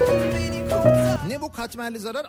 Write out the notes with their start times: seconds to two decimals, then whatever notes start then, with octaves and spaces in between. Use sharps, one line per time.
0.01 B4
0.08 A#2 C#5
0.71 E5
0.84 B2 D#5